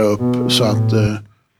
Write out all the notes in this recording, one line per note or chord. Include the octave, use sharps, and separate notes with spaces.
B2
A2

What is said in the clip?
upp så att eh,